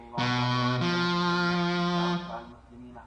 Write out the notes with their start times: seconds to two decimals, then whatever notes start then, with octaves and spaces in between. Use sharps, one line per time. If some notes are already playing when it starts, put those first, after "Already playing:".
0.19 B2
0.81 F3